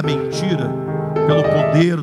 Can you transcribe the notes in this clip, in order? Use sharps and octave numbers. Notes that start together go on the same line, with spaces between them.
C3 A4
D#3 G#3
C3
D#3 G#3
C3 A4
D5
D#3 G#3 D#5
E5